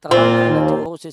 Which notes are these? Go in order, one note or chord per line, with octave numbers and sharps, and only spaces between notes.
A#2 A#3 C4 F4
D#2